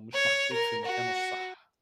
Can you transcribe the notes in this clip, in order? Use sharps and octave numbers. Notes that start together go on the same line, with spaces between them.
C#5
A#4
F#4